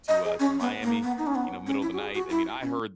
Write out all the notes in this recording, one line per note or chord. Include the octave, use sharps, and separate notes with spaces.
D#5
G#4
C#4
B3
A#3
B3
D#4
C#4
B3
C#4
E4
F#4
G#4
F#4
E4
C#4